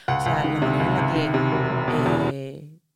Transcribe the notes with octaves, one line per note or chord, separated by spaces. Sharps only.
C#2 F#5
C#2
D#3
C3
C#2
C#2
D#3
C3
E1
E1
B2
E2